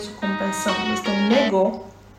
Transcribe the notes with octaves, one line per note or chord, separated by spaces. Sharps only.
D#4
F#4
C#4 A#4
A#4 E5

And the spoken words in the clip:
să o compensăm. Este un ego